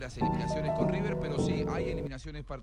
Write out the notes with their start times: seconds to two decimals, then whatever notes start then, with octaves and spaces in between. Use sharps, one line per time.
0.21 D#2 D#3 F#3 A5
0.50 D#5
0.68 E5
0.79 D#2 D#3 F#3 D#5
1.09 B4
1.38 F#1 E2 D#3 F#3 A4
1.57 A4
1.77 B4